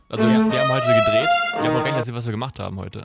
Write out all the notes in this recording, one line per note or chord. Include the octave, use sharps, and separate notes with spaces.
A3
D#5
E5
F5
D#3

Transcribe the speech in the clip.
Also, Ja. wir haben heute gedreht. Wir haben auch gar nicht erzählt, was wir gemacht haben heute.